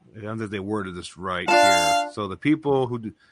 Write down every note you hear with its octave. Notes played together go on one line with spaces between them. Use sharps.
D4 F4 F5 A5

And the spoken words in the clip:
I don't think they worded this right here. So the people who